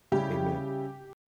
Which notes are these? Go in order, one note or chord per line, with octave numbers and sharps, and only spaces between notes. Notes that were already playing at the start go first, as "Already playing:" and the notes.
C#3 G3 C#4 E4 G4